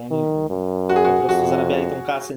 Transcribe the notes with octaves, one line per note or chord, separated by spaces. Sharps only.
D#3
F#2
F#4
G#4
F#4
F2 F#4